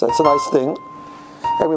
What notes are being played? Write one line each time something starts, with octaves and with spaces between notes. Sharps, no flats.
A#5
C6
A#5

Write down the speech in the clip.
that's a nice thing. And we